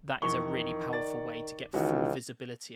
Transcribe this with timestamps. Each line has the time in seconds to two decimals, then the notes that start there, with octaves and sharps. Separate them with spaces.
0.22 F2 D#3 E3 C#6 G7
0.93 D5 A6
1.74 C#2 D#3 E3 F#4